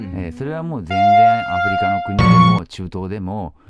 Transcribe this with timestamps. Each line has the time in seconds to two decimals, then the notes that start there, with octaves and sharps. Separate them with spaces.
0.90 F5
2.19 A#2 F3 F#3 C#6